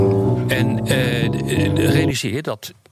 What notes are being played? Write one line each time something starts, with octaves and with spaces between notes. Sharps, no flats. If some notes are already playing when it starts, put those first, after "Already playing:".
Already playing: A1 G2 G4
B1
A2
C#2
C#2
G1 D#4
E4
C#3